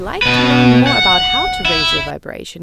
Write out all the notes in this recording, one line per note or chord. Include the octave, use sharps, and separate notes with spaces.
B2 B4
F#5
E4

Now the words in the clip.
like to learn more about how to raise your vibration,